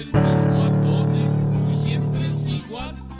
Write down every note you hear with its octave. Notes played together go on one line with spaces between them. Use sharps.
A2 D3 F#3